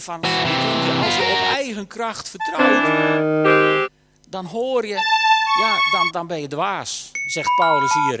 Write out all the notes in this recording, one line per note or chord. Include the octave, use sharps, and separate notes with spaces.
E3 F#4
C3 E3
B3 F4
F#4 A#4
A5
E3 C4 D4
D#3
G#3 C4 G4
A5
C#6
C#7
B5
F6
A5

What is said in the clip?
van, van je kindje. Als je op eigen kracht vertrouwt, dan hoor je, ja, dan, dan ben je dwaas, zegt Paulus hier.